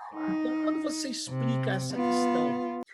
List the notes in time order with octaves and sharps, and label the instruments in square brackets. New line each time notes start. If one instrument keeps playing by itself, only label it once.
[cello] D#4
C3
B3 F4